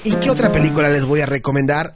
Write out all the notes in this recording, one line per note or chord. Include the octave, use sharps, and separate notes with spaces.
F3 G#3
D3
F3 G#3
D3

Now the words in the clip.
¿Y qué otra película les voy a recomendar?